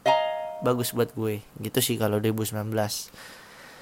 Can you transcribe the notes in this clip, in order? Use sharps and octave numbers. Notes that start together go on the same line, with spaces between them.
D#5 F5 G#5 A#5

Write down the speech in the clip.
bagus buat gue. Gitu sih kalau 2019